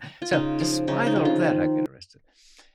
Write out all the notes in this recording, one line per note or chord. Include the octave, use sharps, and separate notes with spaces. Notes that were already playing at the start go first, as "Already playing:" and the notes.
F4
C#3 D#4
F3
C#3 D#4
D#4
F3
F4
D#3